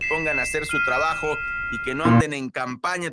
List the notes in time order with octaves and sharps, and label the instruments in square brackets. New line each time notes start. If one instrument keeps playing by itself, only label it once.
[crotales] B6 C7 E7
F6 D#7
[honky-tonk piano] A#2